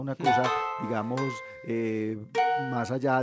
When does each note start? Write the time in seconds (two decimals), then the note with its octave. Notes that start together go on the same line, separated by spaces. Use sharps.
0.24 B4 F#5 A5
0.44 A4 C5 E5 D#6
1.17 C5
2.35 A#4 F#5